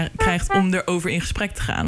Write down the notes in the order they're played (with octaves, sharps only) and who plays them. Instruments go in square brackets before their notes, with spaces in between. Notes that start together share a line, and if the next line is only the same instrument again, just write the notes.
[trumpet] A4
G4